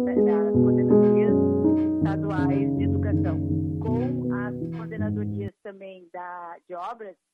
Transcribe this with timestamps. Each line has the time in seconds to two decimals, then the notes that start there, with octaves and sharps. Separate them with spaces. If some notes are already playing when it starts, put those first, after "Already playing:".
Already playing: B3
0.16 G#3
0.54 B2
0.90 G#3
1.27 F#2
1.64 D#4
2.01 D#3
2.38 C#3
2.76 F#1
3.12 D#3
3.50 D#3
3.87 B2
4.24 B3
4.61 E3
4.98 G#2